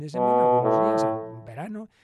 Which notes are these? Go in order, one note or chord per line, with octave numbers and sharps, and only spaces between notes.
B2
A2